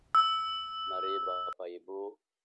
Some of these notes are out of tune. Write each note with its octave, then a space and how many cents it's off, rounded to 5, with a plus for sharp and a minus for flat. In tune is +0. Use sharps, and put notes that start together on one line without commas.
E6 -10